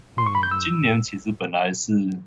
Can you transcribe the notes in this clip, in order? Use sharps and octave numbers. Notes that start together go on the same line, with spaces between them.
C6
C#6
B5
G6
E6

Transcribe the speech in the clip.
嗯，今年其实本来是